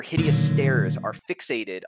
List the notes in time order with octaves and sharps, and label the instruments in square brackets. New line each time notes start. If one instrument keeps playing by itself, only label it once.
[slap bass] A#2 D3 D#3 F#3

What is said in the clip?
hideous stares are fixated